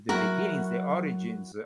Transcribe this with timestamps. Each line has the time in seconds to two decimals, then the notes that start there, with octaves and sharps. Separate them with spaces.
0.09 F#3 E4 F#4 A#4